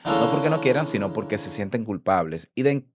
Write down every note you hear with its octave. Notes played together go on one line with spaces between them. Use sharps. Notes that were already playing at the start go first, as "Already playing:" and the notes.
D3 E3 G#3 A#3 C#4 A4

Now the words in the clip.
no porque no quieran, sino porque se sienten culpables y,